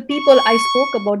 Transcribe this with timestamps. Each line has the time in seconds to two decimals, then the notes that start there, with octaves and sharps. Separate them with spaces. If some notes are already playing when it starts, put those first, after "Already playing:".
0.12 C#6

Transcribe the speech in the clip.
people I spoke about,